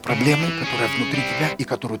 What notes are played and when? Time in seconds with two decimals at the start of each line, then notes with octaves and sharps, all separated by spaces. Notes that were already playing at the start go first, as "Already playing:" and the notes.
0.09 C#3
0.28 D4
0.41 E3
0.64 C#4 G#4
1.14 G3 C4